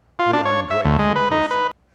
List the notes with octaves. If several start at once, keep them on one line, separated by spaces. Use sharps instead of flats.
F4
D4
C#5
E5
D2
G#3
B4
D#4
B4